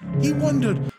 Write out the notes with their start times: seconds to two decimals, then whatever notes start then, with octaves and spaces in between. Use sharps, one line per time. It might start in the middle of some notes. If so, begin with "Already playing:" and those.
Already playing: F3 G#3 C#4
0.14 C#3
0.34 B2 A#3 C#4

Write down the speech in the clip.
he wondered